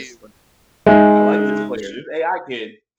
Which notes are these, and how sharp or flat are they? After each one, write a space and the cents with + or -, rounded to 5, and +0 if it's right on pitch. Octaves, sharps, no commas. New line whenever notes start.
G#3 +0 D#4 +0 E5 +0